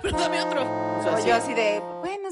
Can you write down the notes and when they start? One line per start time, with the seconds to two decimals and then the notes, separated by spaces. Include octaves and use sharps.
0.12 F3 D#4
0.58 A2
1.04 F3